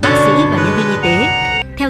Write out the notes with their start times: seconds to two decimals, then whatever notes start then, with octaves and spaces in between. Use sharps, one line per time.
0.03 B2 D3 C#4
0.56 G#3 B4
1.03 F#5 A#5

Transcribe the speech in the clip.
bác sĩ và nhân viên y tế. Theo